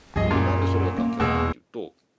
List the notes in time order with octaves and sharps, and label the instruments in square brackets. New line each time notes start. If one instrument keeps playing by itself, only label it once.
[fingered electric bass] C#2 G2 F3 [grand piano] G#4 D#5
[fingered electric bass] F#2 C#4 [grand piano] A#2
[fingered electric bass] A#3
[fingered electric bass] E2 [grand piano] B2 G#3 E6